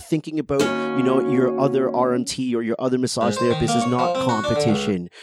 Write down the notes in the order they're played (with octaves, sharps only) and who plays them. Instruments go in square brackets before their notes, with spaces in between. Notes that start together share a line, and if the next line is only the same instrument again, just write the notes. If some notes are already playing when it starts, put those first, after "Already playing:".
[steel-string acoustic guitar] D#2 C#4 [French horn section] F#4
[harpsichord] G#2
C5
D#3
A#3
C#5
F3
C4
F#4
D4
D3
C#2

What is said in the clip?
thinking about, you know, your other RMT or your other massage therapist is not competition,